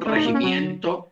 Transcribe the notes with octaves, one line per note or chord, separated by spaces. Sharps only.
A3
D#4
A#3
C#4
F#3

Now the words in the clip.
regimiento,